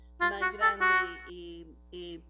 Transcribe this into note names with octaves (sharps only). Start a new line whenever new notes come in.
F4
F#4
A4
F#4